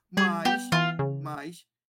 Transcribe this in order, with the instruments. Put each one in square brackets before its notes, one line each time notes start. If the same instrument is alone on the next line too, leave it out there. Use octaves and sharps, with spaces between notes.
[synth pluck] G3 [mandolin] G#4
[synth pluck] B3 [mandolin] G4
[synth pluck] E3 [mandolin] F4
[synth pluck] C#3